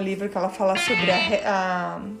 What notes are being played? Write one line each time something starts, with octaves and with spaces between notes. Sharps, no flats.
F4
A4
F3
E4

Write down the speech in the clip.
livro que ela fala sobre a, a,